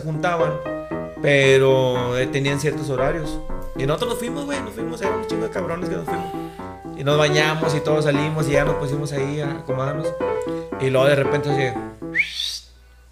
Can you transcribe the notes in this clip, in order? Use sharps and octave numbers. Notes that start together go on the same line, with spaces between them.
D#3
E2 C5
D#3 D#5
E2 D#5
D#3
F#2
D#3
F#2
D#3
F#2
D#3
F#2 C5
D#3
F#2
E3
F#2 B4
E3
F#2
E3
F#2 A4
E3
F#2
E3
F#2 G4
E3
F#2
E3
F#2 F#4
F#4
E3
G2 B4
E3
G2
E3
C5
G2 B4
E3
G2
E3
G2 C5
D#5
E3
C5
G2 B4
A4
B4
E3
G2
E3
G2 A4
E3 G4
A2
E3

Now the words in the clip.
juntaban. Pero eh, tenían ciertos horarios. Y nosotros nos fuimos, güey, nos fuimos. Éramos chingo de cabrones que nos fuimos. Y nos bañamos y todos salimos y ya nos pusimos ahí a acomodarnos. Y luego de repente así.